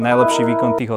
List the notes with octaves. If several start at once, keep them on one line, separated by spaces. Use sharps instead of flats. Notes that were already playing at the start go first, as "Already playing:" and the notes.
D#5
B4
E4
A#4